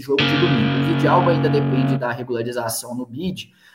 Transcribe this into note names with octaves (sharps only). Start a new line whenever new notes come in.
C#3 A#3